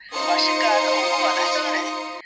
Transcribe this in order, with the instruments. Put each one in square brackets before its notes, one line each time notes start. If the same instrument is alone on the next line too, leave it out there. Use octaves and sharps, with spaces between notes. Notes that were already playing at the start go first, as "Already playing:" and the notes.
[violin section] D#4 F4 C5 C6 D#6 C#7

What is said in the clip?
：“我是个路过的僧人，